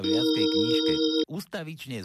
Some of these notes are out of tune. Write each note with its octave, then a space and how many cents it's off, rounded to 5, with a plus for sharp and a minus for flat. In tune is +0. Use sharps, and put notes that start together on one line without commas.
D#4 +30 A#4 +0